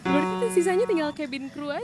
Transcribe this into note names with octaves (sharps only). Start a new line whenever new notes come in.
F#3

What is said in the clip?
Berarti itu sisanya tinggal cabin crew aja.